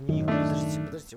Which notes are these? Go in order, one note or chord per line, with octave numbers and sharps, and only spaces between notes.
F#2 A2 D#3
A3 D4